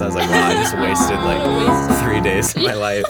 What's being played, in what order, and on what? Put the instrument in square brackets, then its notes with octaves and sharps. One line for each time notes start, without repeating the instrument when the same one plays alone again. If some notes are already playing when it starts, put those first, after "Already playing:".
Already playing: [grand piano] F2 F3
F3
F2 A#6
F3
F2
C#2
F3
C#3
C#2 B5
C#2
F3